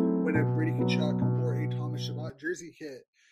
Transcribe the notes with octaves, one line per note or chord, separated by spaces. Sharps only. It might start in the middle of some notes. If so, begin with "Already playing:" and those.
Already playing: F#3 A3 C4 E4
B2
F#3 B3
B2